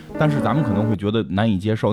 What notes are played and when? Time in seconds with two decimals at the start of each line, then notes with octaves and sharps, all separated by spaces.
0.09 G#3
0.15 D4
0.25 A2
0.36 C#4
0.41 B3
0.56 A2 D4
0.72 G#3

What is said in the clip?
但是咱们可能会觉得难以接受。